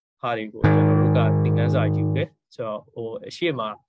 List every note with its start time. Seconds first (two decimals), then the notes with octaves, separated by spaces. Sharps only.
0.64 G#2 D#3